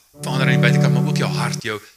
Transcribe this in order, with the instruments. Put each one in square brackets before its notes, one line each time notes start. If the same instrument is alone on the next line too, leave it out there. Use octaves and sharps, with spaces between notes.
[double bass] D3 F#3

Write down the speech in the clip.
verander aan die buitekant, maar ook jou hart, jou